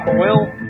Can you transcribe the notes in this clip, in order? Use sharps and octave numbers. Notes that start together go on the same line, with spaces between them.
C5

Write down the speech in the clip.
will,